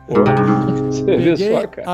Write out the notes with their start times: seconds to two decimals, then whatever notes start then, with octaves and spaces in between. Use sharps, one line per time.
0.15 G#2
0.26 C3
0.37 G2
0.48 G#2